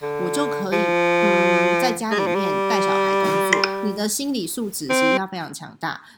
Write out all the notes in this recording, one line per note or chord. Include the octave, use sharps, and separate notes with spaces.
D3
F3
G#3
G3
F3
G3
C4